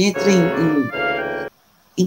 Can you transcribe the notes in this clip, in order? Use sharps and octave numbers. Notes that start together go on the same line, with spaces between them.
D2 C#3 E3 A#3 C#5
D5
D2 C#3 E3 A#3 F5
G5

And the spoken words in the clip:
entra em, em, em